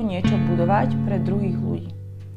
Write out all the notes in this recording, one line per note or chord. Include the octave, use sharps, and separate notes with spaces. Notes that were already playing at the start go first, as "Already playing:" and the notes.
C#3 A3